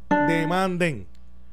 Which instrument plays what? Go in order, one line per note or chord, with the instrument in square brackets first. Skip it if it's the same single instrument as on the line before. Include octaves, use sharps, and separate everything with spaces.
[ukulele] D4